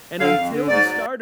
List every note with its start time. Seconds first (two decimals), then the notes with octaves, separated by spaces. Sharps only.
0.20 D3 F5
0.35 F2
0.51 D3
0.68 G#2 D5
0.84 F#3